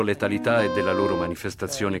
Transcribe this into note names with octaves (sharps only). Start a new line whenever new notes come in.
B3 D#4
C5
C#4 E4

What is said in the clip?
letalità e della loro manifestazione